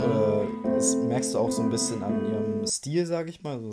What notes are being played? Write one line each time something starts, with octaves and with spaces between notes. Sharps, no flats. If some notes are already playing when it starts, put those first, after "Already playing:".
Already playing: A3 B3
A3 C4
C4
B3
A3
B3
A3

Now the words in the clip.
äh, das merkst du auch so ein bisschen an ihrem Stil, sag ich mal, so